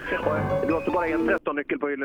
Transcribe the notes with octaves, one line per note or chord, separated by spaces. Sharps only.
B4
G#1
G1
C#5
D#7
A5
E4
A#3